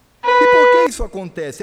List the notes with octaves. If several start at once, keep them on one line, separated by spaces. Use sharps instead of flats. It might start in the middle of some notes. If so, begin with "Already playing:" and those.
B4